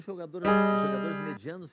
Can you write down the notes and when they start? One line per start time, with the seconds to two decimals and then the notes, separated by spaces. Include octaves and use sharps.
0.45 G3 G#4 D#5